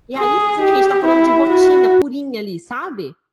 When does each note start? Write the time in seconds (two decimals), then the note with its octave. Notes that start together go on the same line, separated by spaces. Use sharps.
0.17 G#4
0.61 G4
1.05 E4
1.49 F#4